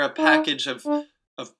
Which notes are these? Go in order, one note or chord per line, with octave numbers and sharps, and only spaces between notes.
D#4
D4